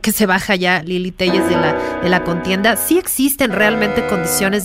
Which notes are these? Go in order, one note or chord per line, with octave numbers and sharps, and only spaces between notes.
F#2 F3 B3 E4 F#4 D5
B1 B4 D5 A5
D#2 B3 E5 F5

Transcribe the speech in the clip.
que se baja ya Lili Telles de la, de la contienda, ¿sí existen realmente condiciones